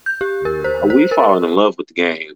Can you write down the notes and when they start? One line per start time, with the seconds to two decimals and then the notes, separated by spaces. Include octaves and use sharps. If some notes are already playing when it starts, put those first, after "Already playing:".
0.06 G6
0.21 G4
0.45 A#4
0.64 C5
0.90 C5
1.11 A#4